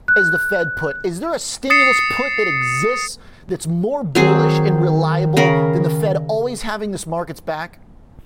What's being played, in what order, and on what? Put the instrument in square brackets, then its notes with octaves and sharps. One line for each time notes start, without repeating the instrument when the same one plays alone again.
[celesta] F#6
[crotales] D#6 A6 C7 C#7 E7
[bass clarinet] D#3 [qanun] F#3 C4 G#4
[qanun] C#3 A#4 B5